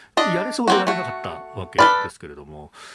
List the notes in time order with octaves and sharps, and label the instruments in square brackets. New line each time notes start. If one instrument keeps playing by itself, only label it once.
[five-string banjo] D4 D#5
A#3 C4 F#4
A3 F#4
[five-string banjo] A4 B4 D5 [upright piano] B5 F6